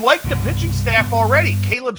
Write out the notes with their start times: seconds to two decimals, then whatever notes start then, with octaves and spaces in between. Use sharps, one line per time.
0.24 C2 G2 B2 D3
0.98 G2 B3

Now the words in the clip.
like the pitching staff already. Caleb